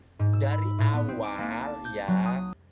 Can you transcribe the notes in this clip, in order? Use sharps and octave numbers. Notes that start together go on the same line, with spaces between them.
G#2
E6
B5
A2
B3
C4
D6
A#3
A5
G6
F#3
D#6